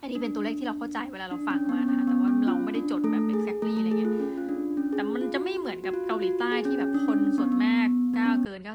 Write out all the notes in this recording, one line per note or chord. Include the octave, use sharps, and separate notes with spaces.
D4
D4
C#4
B3
C#4
B3
C#4
F4
D4
A3 A4
G#4
A3 A4
A3 A4
G#4
F4
C#4
F4
D4
C#4
G#4
F4
F#4
F#4
F4
F4
F#4
G#4
C#4
C#4
D4
C#4
B3
B3
B3
C#4